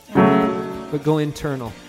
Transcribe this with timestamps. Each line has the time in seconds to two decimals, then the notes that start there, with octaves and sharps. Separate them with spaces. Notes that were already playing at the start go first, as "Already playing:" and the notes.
0.15 C#3 F#3 A3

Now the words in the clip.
uh-huh but go internal.